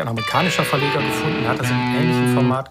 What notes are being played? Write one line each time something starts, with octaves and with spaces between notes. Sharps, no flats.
D5
B4 C#5
G4 A4
D#3 A3
B2